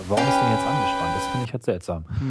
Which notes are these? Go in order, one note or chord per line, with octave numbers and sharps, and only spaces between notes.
C#4 G4 B4 F5 G5